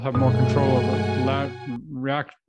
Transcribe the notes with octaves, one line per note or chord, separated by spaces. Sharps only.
G2 B2 F#3 G#3 A3 F#4 F#5 G#5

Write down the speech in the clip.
have more control over it. The la- react